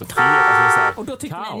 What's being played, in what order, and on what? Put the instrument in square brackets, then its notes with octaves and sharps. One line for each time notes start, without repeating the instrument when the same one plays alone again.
[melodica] F#4 G4 A4 A#4